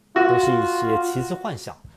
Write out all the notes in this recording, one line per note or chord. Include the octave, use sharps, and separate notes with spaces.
F4 F#4